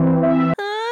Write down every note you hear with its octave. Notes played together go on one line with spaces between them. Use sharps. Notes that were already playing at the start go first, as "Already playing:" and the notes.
Already playing: E3 C4
E5